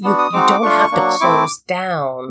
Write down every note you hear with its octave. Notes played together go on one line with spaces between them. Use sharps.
B3 D4 F#4
D#6
G#3 C4 D#4 F#4 D6
A3 D4 F4 C#6
F#3 A#3 D4
A3 C4 E4 D6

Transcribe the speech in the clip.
you you don't have to close down.